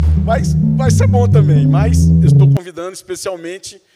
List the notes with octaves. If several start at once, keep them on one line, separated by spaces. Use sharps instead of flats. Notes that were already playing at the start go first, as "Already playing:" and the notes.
Already playing: D#2
F#3
D#3
A3
G2
G3
D3
C4
E2
E3
C#3